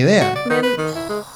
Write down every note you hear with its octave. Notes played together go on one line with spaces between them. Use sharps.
F#4
D5
D#3
B4
D#3
E4
G#3